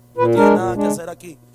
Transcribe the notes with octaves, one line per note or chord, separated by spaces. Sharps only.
A#2 B4
G#3 D4 A#4
A#2
G#3 D4